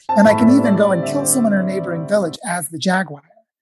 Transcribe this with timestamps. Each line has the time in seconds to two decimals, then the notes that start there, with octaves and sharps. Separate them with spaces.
0.09 C4 A5
0.19 A2 A5
0.29 B5
0.39 A2 E5
0.48 D5
0.56 G3
0.65 D5
0.72 G3
0.87 C4
1.03 D3 E5
1.19 C4